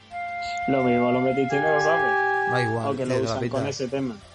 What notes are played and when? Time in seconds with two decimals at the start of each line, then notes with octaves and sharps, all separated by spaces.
0.11 F5
1.51 G4 G#5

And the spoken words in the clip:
Lo mismo lo metiste y no lo sabes. Da igual. O que lo usan con ese tema.